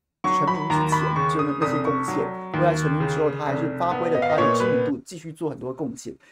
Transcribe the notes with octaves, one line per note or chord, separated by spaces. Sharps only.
F#3 C#6
B5
D#2 A#5
B5
C#3 C#6
D#6
F1 D#6
C#6
F#3
D#2
C#3
F1
B3
D#5
F5
D#5
A#2 C#5
B4